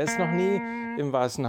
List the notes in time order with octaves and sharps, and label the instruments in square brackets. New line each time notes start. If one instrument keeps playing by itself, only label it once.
[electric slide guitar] A#3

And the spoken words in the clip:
ist noch nie im Weißen